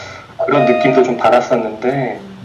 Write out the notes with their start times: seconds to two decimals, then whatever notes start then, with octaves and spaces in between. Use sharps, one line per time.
0.55 D#5 F5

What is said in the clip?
그런 느낌도 좀 받았었는데